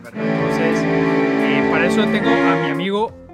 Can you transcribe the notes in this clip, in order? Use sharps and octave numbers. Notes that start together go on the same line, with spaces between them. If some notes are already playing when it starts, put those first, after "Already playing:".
D3 E3 A3 C#4 G4
C#4 F4 A#4